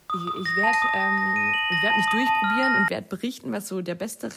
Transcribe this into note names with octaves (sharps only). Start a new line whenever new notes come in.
D#6
D#6
A#6
A5
D#6
A#6
A#6
D#7
F#7
A#6
A5
D#6
A5
F6
A#6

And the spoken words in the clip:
Ich, ich werde ähm, ich werd mich durchprobieren und werde berichten, was so der beste